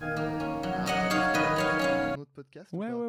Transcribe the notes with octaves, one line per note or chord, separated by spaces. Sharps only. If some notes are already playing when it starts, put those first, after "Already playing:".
Already playing: D#3 F5 G#5
A#3
C#4
F#3
F#3 D#5 F#5
D#4 C#5 F5
D#3 B4 D#5
F#3 C#5 F5
C#4 C#5 F5